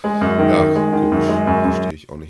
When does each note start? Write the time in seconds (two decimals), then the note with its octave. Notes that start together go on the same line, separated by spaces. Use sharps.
0.04 G#3
0.21 F#2
0.39 D#3
0.57 D#3
0.76 G#3
0.93 D#3
1.12 F#2
1.28 G#3
1.47 F#2
1.65 F#2